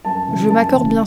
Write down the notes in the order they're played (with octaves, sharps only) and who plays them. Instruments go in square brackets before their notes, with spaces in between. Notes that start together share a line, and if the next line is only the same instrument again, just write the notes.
[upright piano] F#2 A5
C#3 E3
F#2 A5
C#3 E3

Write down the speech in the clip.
Je m'accorde bien